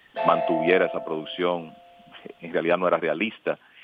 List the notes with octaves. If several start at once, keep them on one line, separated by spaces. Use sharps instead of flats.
C5 D5 E5 F5 A5